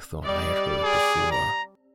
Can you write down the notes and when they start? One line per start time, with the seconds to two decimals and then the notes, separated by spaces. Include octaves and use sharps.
0.24 G3 D5 D#5
0.84 G#4
1.32 A#5